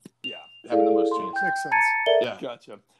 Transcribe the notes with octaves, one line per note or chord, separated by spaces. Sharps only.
F7
E4 G#4 A4 D5 F5
C6
G5 G6
A5 A#5 G#6 A6 C#7 D#7
A4 A#4 D5 E5 G7